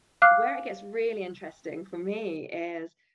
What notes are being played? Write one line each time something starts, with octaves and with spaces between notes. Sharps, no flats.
F5 D6 F6 F#6 C7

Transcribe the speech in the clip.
where it gets really interesting for me is